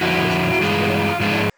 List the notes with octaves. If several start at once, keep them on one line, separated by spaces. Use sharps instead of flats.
F2 D3 F3 A3 E4 F#4
G2 E3 G#3 F4
G#2 F3 G#3 F4
D#4
D4 E4